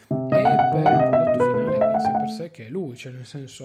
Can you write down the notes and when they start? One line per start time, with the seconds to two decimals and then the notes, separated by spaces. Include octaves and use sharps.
0.11 C3
0.32 C3 D#5
0.45 F#5
0.52 C3
0.59 F#5
0.72 D#3
0.86 F#5
0.93 C3
0.99 D#5
1.13 B2 E5
1.27 D#5
1.34 B2
1.40 B4
1.54 A3 B4
1.67 C5
1.74 A3
1.81 E5
1.94 A3 F#5
2.05 G5
2.15 A3 F#5